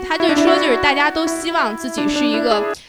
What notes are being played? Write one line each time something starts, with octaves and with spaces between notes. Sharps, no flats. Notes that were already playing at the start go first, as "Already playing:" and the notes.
Already playing: F#4
E4
D4
E4
F#4
E4
D4
D4
E4
G#4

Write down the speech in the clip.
他就是说，就是大家都希望自己是一个